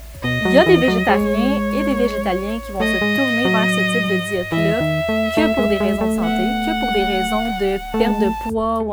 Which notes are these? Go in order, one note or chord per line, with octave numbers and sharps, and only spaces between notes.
B2 D#5
F#3
E3
F#3
G#3 C#5
A3 D#5
G#3
F#3
E3 E5
D#3
A3
A3
G#3
G#3
A3
F#5
A3 A5
G#3
A3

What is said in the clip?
Il y a des végétariens et des végétaliens qui vont se tourner vers ce type de diète-là que pour des raisons de santé, que pour des raisons de perte de poids ou